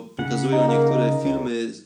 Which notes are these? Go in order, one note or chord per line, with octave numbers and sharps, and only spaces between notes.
C#3 F#5
D#4
A#3
D#4
C#2